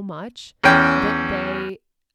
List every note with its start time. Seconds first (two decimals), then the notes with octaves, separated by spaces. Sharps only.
0.63 E2 C#4 G5